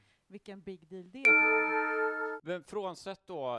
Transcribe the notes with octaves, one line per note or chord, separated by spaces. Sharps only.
D#4 A4 F6 D7